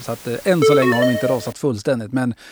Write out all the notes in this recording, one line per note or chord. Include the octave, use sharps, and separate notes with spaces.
A4
A4
F#4
D5
D#5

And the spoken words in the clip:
Så att eh, än så länge har de inte rasat fullständigt men